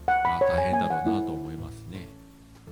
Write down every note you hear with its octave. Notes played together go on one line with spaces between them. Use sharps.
F#5
B5
C#5
G#5
G#5
F#5
E4